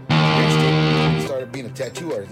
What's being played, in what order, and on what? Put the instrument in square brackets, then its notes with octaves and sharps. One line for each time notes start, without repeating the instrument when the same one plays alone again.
[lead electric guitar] D#2